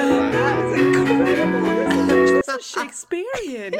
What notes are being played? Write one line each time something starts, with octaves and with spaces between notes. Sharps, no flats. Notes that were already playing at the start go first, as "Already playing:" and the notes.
Already playing: B3 C#4
E2
B2 E4
E2
C#3 F#4
E1
C#4
E2 F#4
E4
F#3
A3 E4
F#2
E3 F#4